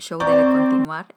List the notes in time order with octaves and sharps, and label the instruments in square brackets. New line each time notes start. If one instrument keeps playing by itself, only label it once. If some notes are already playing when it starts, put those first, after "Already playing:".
[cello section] C4 [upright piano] D5 [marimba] A#5 C#6 G6